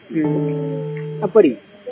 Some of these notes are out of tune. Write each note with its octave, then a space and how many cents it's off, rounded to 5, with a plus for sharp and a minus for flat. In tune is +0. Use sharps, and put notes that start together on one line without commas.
D#3 +0 A4 +0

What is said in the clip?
うん。やっぱり、